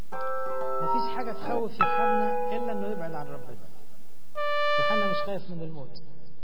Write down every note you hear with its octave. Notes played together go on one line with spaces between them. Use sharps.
A4 C5 G5 D6
G4 C5
E5 A5
A#5
G#2 D4 G#5
B4 G#5 E6
D5